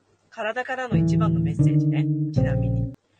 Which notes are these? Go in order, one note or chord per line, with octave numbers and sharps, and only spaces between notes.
D1 E3 A3
D3 D#3
A#1 C#3 C4